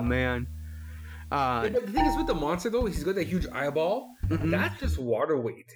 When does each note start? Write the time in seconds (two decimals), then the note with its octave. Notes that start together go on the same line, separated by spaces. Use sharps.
0.06 D#2
1.97 D#1 E4 G5
2.81 A#3
2.95 G3
3.41 B3
4.23 G2
4.83 D#2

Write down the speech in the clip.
man. Uh, Yeah, but the thing is, with the monster though, he's got that huge eyeball. mhm. That's just water weight.